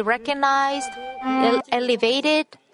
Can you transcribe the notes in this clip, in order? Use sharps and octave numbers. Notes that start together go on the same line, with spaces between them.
G5
C4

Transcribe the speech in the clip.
recognized, elevated,